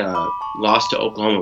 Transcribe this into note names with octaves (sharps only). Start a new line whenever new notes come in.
B5 D6
A5 C#6
B5 D6